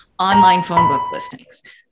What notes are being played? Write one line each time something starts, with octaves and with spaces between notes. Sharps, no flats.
A#5
B5